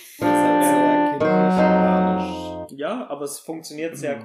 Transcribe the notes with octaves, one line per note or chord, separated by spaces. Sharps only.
F3 D4 G4
D#3 F#3 C5
F2 D#4 C5